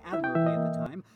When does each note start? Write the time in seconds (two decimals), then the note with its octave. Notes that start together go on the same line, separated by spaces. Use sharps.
0.13 E4 E5
0.24 G5
0.35 E3 E5
0.46 D#5
0.57 A#3